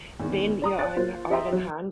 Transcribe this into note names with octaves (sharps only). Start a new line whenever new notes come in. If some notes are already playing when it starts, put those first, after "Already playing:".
E2 D#3
D5 A#5 D#6
C#5 D5 G5 F#6 A6
A#3 F4 C5
G4 D#5 E5 G5 A#5 C6
F#3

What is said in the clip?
wenn ihr euren, euren Haaren